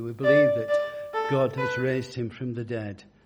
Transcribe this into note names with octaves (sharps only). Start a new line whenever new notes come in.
D5
D5
A4
B4